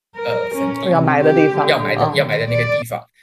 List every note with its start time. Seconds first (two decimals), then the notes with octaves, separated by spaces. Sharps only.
0.15 A#4
0.55 C#4
0.92 C3
1.22 G4
1.57 D3
2.12 D#3
2.49 D5